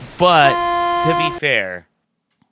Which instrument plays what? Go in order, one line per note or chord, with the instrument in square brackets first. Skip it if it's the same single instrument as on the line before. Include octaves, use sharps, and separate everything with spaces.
[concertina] F4